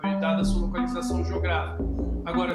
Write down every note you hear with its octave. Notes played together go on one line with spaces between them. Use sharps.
G3
D#1
B3
E2
E2
A1
A#1
B3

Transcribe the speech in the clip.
vez dada a sua localização geográfica. Agora,